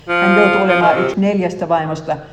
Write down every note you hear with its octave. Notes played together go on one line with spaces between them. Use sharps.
F3
F3
D#3
C3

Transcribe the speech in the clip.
hän joutui olemaan yksi neljästä vaimosta